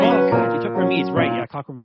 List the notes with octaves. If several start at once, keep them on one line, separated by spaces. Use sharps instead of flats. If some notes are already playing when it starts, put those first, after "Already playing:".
Already playing: F#3 C#4
B4
A#2 A#4
F#3 C#4
A#2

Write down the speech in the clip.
Oh, good. You took Ramiz, right? Yeah, Kok